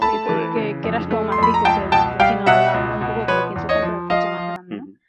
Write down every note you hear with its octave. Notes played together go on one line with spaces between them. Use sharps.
A3 A5 B5
E3
C#3
F2
A3
C6
F2 B5
A#5
C#2 G5 A5
B2 G5 A5
G3 F5 G5
B2 E5 F#5
C#2
B2
F3 B4 C#5
E2
C#5 D#5
F3
F3 D#5 F5
F3